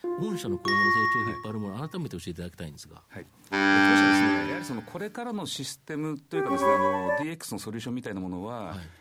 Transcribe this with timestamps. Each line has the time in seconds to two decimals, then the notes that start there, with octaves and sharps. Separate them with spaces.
0.04 F4
0.65 C#6 A#6
3.52 G2
6.33 G4
6.48 C#4 G4 C#6
6.59 C#5 B5 C#6
6.77 B5
6.90 A5
7.05 D5